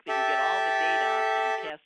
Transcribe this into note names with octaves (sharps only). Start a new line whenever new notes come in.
G4 A4 E5